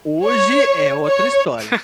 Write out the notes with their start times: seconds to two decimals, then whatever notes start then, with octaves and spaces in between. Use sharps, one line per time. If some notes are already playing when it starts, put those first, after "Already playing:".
0.24 C#5
1.06 C#5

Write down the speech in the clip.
Hoje é outra história.